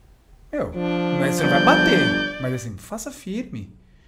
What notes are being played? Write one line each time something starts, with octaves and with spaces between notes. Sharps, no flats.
F3 D4
G1 D5 G6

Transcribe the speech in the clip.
Meu, não é, você não vai bater, mas assim, faça firme.